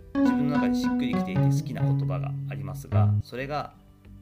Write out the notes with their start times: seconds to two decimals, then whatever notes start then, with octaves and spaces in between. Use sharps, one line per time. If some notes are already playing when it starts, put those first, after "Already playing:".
0.15 C#4
0.25 B3
0.55 B3
0.84 B3
1.13 F#3
1.36 C#3
1.58 D#3
1.80 C#3
2.92 G#2